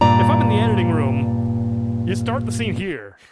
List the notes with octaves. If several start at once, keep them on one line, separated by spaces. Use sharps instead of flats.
G2 A#2 D5 A#5